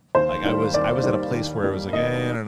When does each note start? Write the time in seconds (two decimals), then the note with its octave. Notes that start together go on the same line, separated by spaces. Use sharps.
0.15 D#2 C5
0.44 D#3 G3 A#3
0.74 D#2 D5
1.03 D#3 G3 A#3
1.33 D#2
1.63 D#3 G3 A#3
1.92 D#2 D#5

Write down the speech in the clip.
Like I was, I was at a place where I was like, eh, I don't